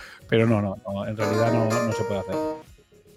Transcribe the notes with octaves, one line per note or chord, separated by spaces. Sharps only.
D3 B3 G#4
D4 F4
E2 D#4
F4 G#4 D5 D#5
A#4
D#3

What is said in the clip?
Pero no, no, no en realidad no, no se puede hacer.